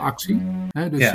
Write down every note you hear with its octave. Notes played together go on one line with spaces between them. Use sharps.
F#2 F#3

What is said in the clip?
actie. Dus Ja.